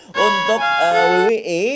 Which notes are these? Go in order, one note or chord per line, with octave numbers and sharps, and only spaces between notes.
C#5 B5
F5 G#5
A4 F#5